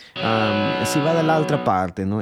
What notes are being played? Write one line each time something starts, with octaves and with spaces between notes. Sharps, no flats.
F#3 B3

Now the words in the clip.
um, si va dall'altra parte no?